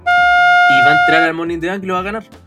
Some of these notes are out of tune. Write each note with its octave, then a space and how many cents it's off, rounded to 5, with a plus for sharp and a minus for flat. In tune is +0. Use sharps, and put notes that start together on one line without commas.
F5 +30